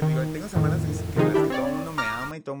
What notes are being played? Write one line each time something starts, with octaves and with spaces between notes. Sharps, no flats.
D#3
F2 A2 D#3
C3 D#3 F3 D#4 G#4
D#3 D4 E4 G4
C4 C#5 D5
A#5 D6 F6 A#6